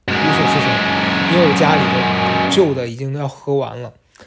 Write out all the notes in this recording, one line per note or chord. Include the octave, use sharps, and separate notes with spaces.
F#2 G#3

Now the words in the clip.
无所适从，因为我家里的旧的已经要喝完了。